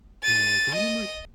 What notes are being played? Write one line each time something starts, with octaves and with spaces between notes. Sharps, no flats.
A6 D#7
D#5